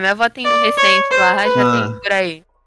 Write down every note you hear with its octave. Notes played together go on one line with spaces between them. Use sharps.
D5
C#5
C5
B4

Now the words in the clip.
Minha avó tem um recente lá, já Ah. tem por aí.